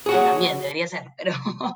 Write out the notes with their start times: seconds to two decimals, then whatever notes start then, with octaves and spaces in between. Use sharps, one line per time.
0.06 G#4
0.09 F#4
0.11 F#5
0.14 C#5